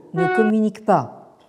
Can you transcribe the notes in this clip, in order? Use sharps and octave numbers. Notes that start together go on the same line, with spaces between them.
F#4